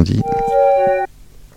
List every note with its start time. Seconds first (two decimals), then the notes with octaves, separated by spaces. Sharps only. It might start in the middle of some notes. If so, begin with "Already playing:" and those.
0.21 A#4 G5
0.47 C#5
0.74 F#4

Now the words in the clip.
dit.